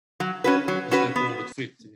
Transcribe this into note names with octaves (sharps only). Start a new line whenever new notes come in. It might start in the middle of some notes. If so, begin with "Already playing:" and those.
F#3
C#4 F#4 B4
F#3
C#4 F#4 B4
B3